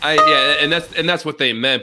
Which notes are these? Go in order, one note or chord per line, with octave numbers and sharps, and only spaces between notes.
D#5